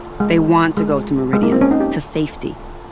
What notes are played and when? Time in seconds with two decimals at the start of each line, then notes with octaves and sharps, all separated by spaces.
0.20 G#3
0.77 G#3
1.33 G#3
1.43 A#3
1.52 C4
1.61 C#4
1.71 D#4
1.80 G4